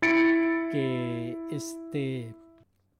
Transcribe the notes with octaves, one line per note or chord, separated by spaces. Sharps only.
E4 A6 C#7 D7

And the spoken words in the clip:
que este,